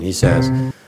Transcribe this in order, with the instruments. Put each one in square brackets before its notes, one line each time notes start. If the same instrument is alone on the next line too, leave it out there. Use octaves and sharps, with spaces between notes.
[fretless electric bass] C3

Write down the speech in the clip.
He says,